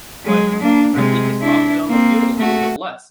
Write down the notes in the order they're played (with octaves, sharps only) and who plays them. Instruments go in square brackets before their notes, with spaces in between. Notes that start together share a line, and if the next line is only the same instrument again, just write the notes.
[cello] F#3 G#3
A#3 D4
C3 G#3
D4 E4
A#3 C4
A3 F#4